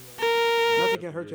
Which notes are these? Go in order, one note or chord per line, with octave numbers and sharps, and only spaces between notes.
A#4